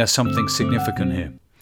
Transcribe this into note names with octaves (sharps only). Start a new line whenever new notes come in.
G2 D3 A3 C4 E6
D6
G2 D3 A3 C4 D6
E6
F#5
B2 F#3 C4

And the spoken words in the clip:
us something significant here.